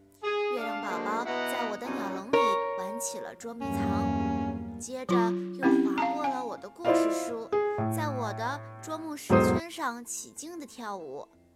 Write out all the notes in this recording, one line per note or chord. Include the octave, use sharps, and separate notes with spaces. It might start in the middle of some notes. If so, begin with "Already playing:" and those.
G#4
D4 F5
D3 F#3 G#3 A#3 D4 C5
B2 B3 E4 D#5 F#5 A#5
A#2 F#3 G3 C#4 D#4
A#4 C#5
E2 G2 F#3 G3 A#3 C#4
F#3 F4 D6
C4 C#4 E4 G4
F5 A5 A#5
G#5
E4 F4 C5 D5 D#5 F5
G#4
A2
E1 G#2 F#3 A4 C5 D#6